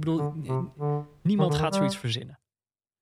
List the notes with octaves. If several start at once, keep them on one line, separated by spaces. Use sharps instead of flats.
D3
C3
D3
D#3
D3
D#3
G3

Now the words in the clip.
bedoel, niemand gaat zoiets verzinnen.